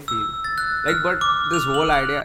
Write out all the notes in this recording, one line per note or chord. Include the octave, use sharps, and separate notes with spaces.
E6
A6
F#6
F6
D6
F7
F#7
F#6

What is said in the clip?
feel. Like, but this whole idea,